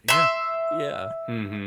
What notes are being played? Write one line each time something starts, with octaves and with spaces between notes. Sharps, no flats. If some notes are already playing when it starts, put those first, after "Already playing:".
E5 C6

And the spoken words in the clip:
Yeah. Yeah. Mm-hmm.